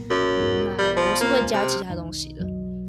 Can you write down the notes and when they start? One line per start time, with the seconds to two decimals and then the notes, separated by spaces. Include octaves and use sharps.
0.10 F#2
0.78 G3
0.96 F3
1.21 A#3
1.54 C3